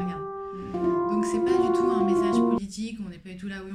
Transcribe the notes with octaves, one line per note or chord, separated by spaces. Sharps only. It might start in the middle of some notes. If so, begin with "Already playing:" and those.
Already playing: G4
F4
E4
F4
F#4
F4
F#4
F4
E4
A#3